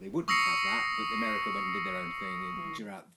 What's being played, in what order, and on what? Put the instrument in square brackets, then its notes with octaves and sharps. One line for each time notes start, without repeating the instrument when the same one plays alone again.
[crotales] C#6 D#6 E6 A#6 C7 C#7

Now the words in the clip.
they wouldn't have that, but America went and did their own thing in, throughout